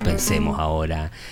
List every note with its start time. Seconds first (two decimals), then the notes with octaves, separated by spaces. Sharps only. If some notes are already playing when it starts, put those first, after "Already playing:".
0.01 G#2
0.10 G3
0.18 B2
0.27 G#3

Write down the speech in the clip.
Pensemos ahora